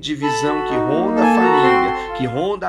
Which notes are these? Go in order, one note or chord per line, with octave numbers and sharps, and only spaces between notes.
A4 B5
F#4
D#4
A#3
A4
G#5
A5
F#4 A#5
B5
C4 C6
A4
F4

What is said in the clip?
de visão que ronda a família, que ronda